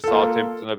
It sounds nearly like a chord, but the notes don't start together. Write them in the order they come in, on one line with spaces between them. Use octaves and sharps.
A4 F4 A#3